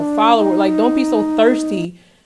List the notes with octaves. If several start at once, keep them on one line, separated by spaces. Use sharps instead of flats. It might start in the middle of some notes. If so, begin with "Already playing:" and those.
Already playing: D4
D#4